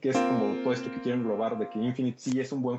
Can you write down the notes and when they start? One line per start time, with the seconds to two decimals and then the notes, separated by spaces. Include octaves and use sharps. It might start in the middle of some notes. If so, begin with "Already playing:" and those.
0.14 A#3 C4 F4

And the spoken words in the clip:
Que es como todo esto que quiero englobar, de que Infinite sí es un buen